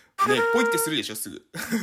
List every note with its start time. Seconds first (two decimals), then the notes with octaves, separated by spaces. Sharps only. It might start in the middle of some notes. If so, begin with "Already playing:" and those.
0.19 D6
0.28 G#4
0.36 A#4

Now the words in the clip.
ね、ポイってするでしょ、すぐ。